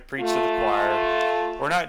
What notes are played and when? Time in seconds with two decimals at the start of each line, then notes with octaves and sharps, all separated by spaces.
0.19 A3 F4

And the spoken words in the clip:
preach to the choir. We're not